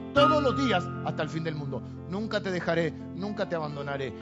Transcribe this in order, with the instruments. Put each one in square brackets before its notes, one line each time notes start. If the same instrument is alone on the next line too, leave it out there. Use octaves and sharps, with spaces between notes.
[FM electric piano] C3 [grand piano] D#6 F6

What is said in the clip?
todos los días hasta el fin del mundo. Nunca te dejaré, nunca te abandonaré.